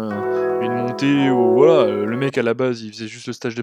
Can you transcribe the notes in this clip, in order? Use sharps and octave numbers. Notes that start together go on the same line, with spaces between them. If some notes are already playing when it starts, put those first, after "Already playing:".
G#2 E3 F#4
A4
G#4
F#4
E4
B2 F#3
G#4
A4
C#5